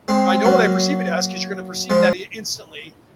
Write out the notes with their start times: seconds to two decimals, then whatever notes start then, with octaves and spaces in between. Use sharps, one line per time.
0.08 G#3 C4
0.45 F#3 A#3
1.90 F3 G#3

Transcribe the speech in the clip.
I know what I perceive it as because you're going to perceive that instantly